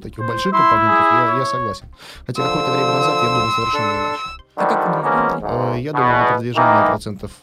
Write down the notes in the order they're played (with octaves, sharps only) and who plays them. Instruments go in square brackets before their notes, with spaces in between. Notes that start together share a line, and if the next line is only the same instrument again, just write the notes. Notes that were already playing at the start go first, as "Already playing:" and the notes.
[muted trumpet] C5
[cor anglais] E4 [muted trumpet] C6
[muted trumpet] G#4
C#5
[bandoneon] D3 F3 [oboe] C6 [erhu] E6
[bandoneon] D4 A4
[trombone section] D3 D#3 F3 G3
F3 G#3 A#3 B3 C#4
D2 G#2
E2 B2
D#3 E3 A#3 D#4